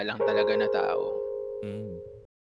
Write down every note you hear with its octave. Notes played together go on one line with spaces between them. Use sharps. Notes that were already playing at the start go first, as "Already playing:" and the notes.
G#4 A#4 C5 C#5